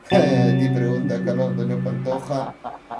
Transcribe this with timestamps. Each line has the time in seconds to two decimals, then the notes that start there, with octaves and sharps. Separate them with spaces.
0.10 C3 F#3 A6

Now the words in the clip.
Te pregunta Carlos Antonio Pantoja.